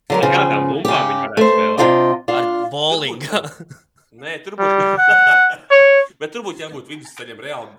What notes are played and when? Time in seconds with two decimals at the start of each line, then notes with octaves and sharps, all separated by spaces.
0.10 D3 F#3 A#4
0.22 C#3 F3
0.85 C#3 G4
1.37 A3 C5
1.78 C3 A3 D4 F4 D#5 G5
2.28 D4 F4
4.59 G3
4.98 F#5
5.71 C#5